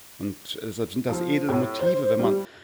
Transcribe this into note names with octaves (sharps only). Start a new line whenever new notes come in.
F3
A2
C5
G3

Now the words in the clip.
Und deshalb sind das edle Motive, wenn man